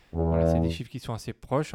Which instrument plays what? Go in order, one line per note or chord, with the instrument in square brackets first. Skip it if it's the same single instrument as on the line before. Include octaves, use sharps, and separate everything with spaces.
[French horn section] E2